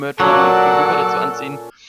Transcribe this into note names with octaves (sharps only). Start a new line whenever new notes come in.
A#2 F#3 C#4 A4 D5 F#5